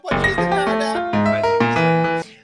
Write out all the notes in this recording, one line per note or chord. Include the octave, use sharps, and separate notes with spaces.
F#1
A#6
F3
G4
A3
F4
G#2
E5
A#4
A#2
E3
E3